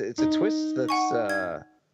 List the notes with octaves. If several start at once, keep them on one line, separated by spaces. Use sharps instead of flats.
D#4
F#5 G#5 C#6
G#6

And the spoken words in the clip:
it's a twist that's uh